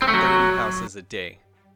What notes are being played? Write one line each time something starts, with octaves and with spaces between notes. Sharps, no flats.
C4
A3
F#3